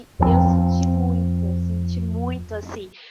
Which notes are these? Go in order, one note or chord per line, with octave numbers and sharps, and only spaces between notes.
F2 F3 G3 C4